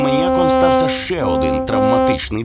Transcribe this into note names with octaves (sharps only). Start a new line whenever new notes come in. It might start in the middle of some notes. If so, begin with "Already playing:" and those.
Already playing: C4
C4
C4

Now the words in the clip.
маніяком стався ще один травматичний